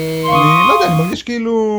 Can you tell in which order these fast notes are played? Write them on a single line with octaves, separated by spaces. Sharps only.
C6 F5 C#6 D#6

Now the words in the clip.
אני לא יודע, אני מרגיש כאילו...